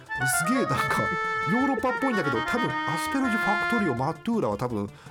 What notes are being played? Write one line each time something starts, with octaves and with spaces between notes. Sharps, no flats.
A5
F#5
F5
D#5
C#5
D#5
A4
A4
A#4
A4
F#4
C#4
D#4
F4
D#4
D#4
F4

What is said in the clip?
すげえなんかヨーロッパっぽいんだけど多分アスペルジュファクトリオ・マットゥーラは多分